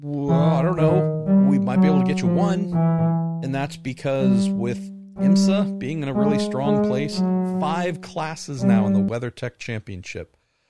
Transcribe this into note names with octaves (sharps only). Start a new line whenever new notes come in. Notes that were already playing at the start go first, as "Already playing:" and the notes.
E3
D#3
G3
F#3
F3
E3
G3
G3
G#3
G#3
F#3
G3